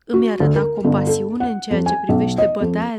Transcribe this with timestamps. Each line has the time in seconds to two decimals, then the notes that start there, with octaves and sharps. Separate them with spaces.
0.14 F#4
0.40 D2
0.55 A#4
0.85 G1
1.07 A4
1.40 F#5
1.71 F2
1.86 G#5
2.09 B1
2.38 D#5
2.61 F2